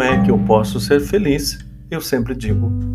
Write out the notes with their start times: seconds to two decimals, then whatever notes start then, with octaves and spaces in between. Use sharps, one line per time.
0.09 A#2 F3 G3